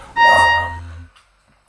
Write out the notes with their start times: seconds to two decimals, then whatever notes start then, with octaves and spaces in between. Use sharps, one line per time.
0.17 A#5